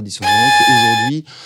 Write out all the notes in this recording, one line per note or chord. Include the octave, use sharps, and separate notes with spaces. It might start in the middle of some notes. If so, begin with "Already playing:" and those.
G#5 A6